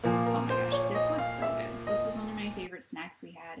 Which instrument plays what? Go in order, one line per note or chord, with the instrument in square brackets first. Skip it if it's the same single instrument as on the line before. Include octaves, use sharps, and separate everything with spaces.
[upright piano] A#2 F3 A#3
A#4
C5
C#5
D#5
F5
E5
D#5